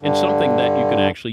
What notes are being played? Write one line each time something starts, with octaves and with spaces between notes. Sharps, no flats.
G2 D3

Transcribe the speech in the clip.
and something that you can actually